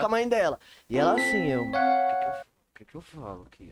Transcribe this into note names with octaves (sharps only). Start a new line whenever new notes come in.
C4 F4 A4
C4 B6
C#5 F5 F#5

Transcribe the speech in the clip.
com a mãe dela. E ela assim, eu, o que que eu, o que que eu falo aqui?